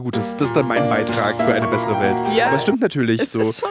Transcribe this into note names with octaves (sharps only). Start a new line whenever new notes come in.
G3 A#3 G4
A#2
A#3 D4 D5
A#2
A#3 E4 E5
C#6
A#2 B5
A#5
G5
A#3 F#4 F#5
G4 G5
A#2
A#4 A#5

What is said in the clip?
Gut, das, das ist dann mein Beitrag für eine bessere Welt. Ja, Aber es stimmt natürlich es so.